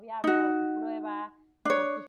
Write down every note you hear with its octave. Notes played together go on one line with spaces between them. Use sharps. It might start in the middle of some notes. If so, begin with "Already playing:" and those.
D#4 F#4
D4 C#5